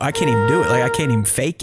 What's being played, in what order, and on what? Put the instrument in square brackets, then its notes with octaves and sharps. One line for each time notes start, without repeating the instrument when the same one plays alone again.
[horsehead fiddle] A#4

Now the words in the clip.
I can't even do it. Like I can't even fake